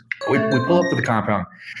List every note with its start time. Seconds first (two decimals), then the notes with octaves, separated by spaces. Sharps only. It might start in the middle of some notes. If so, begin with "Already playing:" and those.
0.21 C#5
0.36 A3
0.51 C5
0.67 F#2
0.82 A#6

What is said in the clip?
We we pull up to the compound